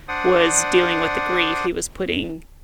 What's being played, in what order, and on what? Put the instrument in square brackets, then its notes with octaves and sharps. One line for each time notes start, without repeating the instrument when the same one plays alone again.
[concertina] D4 C5 D5 F#5 D#6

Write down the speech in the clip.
was dealing with the grief. He was putting